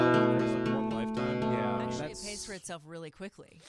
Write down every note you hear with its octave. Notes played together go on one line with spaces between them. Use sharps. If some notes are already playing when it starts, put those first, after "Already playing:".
Already playing: B2 E4
A3
B2
A3
A3
B2
A3